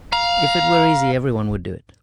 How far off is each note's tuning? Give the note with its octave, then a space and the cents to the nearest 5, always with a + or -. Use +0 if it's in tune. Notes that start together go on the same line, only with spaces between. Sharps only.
F5 +0 A#5 +30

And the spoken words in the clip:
If it were easy, everyone would do it.